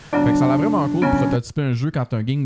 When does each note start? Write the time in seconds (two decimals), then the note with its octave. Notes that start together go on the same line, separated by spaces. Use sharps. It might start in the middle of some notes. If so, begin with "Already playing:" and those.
0.13 F#2 C#3 F#3 B3 D4
1.02 F#2 C#3 F#3 B3 C#4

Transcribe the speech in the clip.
Fait que ça a l'air vraiment cool de prototyper un jeu quand t'es un game